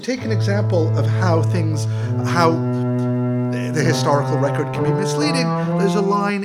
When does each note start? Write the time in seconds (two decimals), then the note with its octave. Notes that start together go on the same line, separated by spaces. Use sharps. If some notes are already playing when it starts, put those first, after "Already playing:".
0.17 A2
2.00 B2
3.83 C3
4.74 D3
5.20 E3
5.66 F3